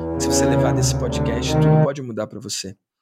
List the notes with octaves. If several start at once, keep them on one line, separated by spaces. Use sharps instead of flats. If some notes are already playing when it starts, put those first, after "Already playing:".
Already playing: E2
C#3
D2 C3
D3
D#3